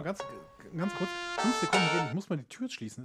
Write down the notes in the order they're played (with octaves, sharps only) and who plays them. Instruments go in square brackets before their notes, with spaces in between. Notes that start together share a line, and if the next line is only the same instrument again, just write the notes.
[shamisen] C#5
[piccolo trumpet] F4
[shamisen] A#3 D#4 G4 [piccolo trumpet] A4
[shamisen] G#3 C#4 D#4 [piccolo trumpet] A4 [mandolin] A#4 F#5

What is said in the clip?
mal ganz, ganz kurz fünf Sekunden reden. Ich muss mal die Tür schließen.